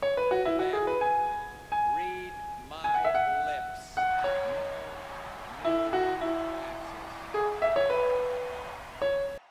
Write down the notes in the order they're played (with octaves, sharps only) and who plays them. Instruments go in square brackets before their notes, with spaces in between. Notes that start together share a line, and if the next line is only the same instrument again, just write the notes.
[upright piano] C#5
B4
F#4
E4
F#4
G#4
B4
G#5
G#5
G#5
F#5
E5
F#5
F#5
C#5
E4
F#4
E4
G#4
E5
C#5
B4
C#5